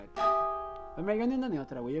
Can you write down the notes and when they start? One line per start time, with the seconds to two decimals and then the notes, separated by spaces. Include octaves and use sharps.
0.16 G4 E5 G#5 D#6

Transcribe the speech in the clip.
neta. Hombre, yo ni una ni otra, güey. Yo